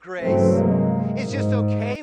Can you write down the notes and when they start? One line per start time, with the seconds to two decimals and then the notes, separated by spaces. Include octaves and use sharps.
0.22 G2 C#3 E3 F#3 A3 C4
0.53 C3 G#3 A#3
1.25 G#2